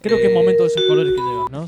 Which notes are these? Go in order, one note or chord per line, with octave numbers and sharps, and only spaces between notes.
A#4
F#4
B5